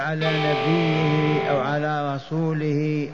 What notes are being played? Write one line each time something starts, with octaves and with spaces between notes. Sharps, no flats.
A3 G4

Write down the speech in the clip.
على نبيه أو على رسوله